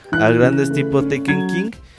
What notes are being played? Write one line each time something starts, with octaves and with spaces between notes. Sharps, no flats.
E3 F#6
C#3
A3
C#4
F#3 G#6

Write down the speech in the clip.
a grandes tipo Taken King